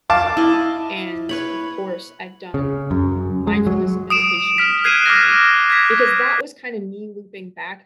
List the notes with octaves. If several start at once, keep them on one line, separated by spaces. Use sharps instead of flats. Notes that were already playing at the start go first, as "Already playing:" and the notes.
F5 A5 D6
E4 D#5
B4 C#5 B5
C#3
F#2
G#3
F#3
D#6 D7 E7
F6 B6
F#6 G#6 C7 D#7 E7
D6 F6 A#6
G#6 B6